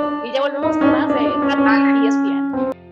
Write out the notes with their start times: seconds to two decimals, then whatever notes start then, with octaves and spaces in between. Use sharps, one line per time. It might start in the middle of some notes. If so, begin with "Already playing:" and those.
Already playing: D4
0.63 D#4
0.81 C#4
0.86 D4
1.10 D4
1.26 D4
1.42 C#4
1.58 C#4
2.53 C4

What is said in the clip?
y ya volvemos con más de Hat y ESPN.